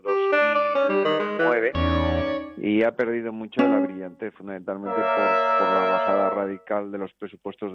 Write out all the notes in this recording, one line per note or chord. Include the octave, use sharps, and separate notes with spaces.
G4
D4
D5
C#4
G3
D#3
G#3
E3
E2 C#4 D#4 C#5 D5
C#4
A#3 A#4 C#5 D5 E5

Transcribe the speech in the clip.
2009 y ha perdido mucho de la brillante, fundamentalmente por, por la bajada radical de los presupuestos